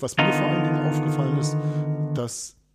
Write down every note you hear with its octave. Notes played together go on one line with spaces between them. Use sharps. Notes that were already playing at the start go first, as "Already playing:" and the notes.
D3 D#3 B3 D#4 F4